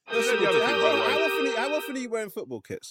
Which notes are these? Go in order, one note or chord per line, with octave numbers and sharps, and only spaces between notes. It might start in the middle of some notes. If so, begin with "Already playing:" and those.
G4 A#4 D#6 E6 G6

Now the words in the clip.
First you of all, the other how, thing, by the way. how often are you, how often are you wearing football kits?